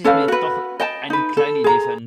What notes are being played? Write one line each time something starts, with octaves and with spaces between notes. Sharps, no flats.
C#4 A4 B4 F5
F#4 B4
D#5 G5 A5
D#4 B4
A4
G#4 A#5